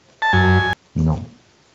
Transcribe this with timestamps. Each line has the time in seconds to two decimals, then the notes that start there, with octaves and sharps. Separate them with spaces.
0.22 A5
0.33 F#2 G#5